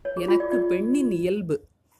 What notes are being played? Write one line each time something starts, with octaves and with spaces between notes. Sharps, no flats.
C#5
G#4
F4
D5
D5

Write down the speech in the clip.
எனக்கு பெண்ணின் இயல்பு.